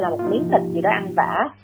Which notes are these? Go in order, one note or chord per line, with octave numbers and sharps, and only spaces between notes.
G#2 F4
A#3 F4
D#4
F3
G4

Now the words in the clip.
là một miếng thịt gì đó ăn vả.